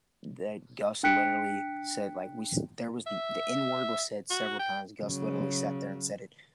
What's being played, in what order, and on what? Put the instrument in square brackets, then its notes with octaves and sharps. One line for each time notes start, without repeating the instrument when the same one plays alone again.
[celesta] D4 G5 F#6 B6 C#7 D7
[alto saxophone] E5
F#4
G5
[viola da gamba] C#3 F#3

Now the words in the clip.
that Gus literally said like we there was the the N word was said several times. Gus literally sat there and said it